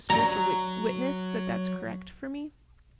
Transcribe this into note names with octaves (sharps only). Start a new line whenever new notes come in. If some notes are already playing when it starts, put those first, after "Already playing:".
F#3 A#5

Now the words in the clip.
spiritual wit- witness that that's correct for me.